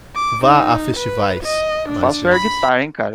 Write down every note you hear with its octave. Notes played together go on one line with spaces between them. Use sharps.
D6
D#4
B4
D#5
D4
B5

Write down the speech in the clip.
vá a festivais. Eu faço air guitar, hein, cara.